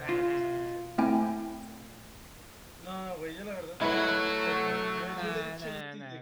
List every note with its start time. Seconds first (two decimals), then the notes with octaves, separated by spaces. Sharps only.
0.09 F4
0.98 A3 C4 E4 G5 G#5
3.81 F#3 A3 E4 F#4 B4